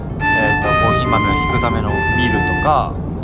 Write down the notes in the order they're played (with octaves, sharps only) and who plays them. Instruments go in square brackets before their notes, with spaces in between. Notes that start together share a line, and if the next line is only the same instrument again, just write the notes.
[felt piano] D4 [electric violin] A5
[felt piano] D3
[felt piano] D#2 [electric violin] D#5
[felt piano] G3
[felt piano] D4 [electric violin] C6
[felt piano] D3
D#2
G3
[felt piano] G4 [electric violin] A5
[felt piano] F3
D3